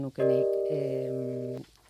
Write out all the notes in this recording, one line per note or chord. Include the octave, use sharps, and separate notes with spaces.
G4 A#4 D5 D#5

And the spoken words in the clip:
nukenik, e,